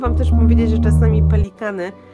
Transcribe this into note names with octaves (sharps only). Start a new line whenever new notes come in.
D#2
A#3
D#2
D#3
D#2